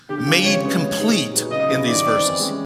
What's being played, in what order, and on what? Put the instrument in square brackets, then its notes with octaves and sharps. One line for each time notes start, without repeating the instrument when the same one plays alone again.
[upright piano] D3 [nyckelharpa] G4
[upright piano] F3 G#3 C4
[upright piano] C#3 [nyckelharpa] C#5
[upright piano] E3 G#3 B3
[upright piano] G#3 [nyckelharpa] C#5
[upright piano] C4 D#4 G#4
A#2
F#3 B3 D#4 G#4
[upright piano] C#3 [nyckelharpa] D#5
[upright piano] F#3 B3 E4 G#4
[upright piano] D#3 [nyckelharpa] D5
[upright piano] G3 C4
E3
G#3 C#4